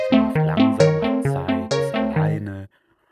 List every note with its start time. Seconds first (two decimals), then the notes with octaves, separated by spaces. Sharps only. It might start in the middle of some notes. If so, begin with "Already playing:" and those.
Already playing: C5 D#5
0.12 A3 C4
0.35 D#3
0.57 A3 C4
0.80 D#3 A#4 C#5
1.02 A3 C4
1.25 C#3
1.48 A3 C4
1.71 C#3 A#4 C#5
1.94 A3 C4
2.16 D#3